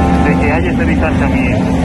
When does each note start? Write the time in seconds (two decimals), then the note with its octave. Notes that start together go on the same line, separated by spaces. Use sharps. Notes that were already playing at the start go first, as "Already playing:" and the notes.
Already playing: D4 F4 A4
0.08 F3
0.28 F3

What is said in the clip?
de que haya ese distanciamiento.